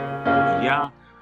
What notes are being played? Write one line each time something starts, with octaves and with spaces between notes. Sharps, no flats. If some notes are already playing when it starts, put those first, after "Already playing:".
Already playing: C#3 A#3 C#4
C#3 A#3 C#4